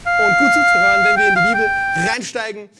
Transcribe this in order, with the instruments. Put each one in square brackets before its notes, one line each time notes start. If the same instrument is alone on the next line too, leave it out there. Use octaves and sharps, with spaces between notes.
[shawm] F5
G5
F5
G5